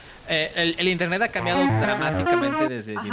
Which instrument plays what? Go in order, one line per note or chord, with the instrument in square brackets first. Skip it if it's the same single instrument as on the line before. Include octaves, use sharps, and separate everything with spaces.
[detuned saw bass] A#2
C#4
A2
G#3
D#3
F#2
F4
C#4
D#4